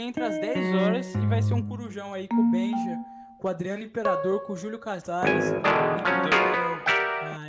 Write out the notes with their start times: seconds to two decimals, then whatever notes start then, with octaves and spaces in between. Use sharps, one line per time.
0.17 D#4
0.55 F#3
1.15 G#2
2.31 A#3
2.73 G5
4.05 C#5
5.23 G#1 E2 G#5
5.64 E2 B2 D3 D#3 G#3 D4
6.05 F3 F#3 C#4
6.32 B3 D#4 F4 F#4 G#4 A#4
6.53 B3
6.86 G4 A#4 D5 E5 F#5 G5